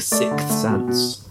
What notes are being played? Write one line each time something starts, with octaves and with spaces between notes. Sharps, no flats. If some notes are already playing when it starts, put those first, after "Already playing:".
A3 D5
D3
A3
B2
B2